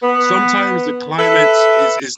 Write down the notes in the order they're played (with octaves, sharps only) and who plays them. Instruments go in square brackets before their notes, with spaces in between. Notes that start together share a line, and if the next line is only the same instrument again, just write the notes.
[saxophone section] B3
A4 B4 E5